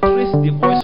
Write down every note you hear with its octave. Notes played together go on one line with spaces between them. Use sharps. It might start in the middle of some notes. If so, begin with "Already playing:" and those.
G3 G4
D3
B3 F#4